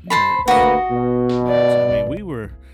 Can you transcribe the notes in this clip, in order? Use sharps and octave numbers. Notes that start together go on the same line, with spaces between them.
C5 A5 B5
D2 A#3 F#4 B4 D#5
B2
D5